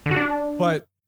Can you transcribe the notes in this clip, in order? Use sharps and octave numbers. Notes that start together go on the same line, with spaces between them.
D3
F#4
D4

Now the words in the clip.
But